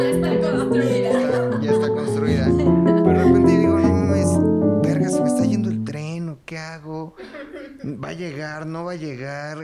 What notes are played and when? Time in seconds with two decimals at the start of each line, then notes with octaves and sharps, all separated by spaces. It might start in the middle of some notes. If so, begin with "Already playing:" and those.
Already playing: C3 B4
0.12 F3
0.31 G#3 B4
0.51 C3
0.71 B2 A#4
0.90 G3 B4
1.10 B3 C5
1.29 B2 B4
1.49 A2
1.68 F#3 A4
1.88 A3 A4
2.07 A2 G#4
2.27 E2
2.46 C#3 F4
2.66 F3 E4
2.86 G#3 E4
3.05 F2 F#4
3.24 C3 F4
3.44 F3 E4
3.64 F2 E4
3.84 F#2
4.03 C#3
4.09 D4
4.23 F3
4.35 D#4
4.42 A3
4.61 G#2 D4
4.81 D#3
4.87 C#4
5.00 F#3
5.13 D4
5.20 B3
5.39 A2 C4